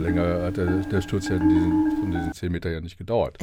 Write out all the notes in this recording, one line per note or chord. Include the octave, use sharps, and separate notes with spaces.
D4
D4
D4
D4
D#4
E4
D#4
D4
C#4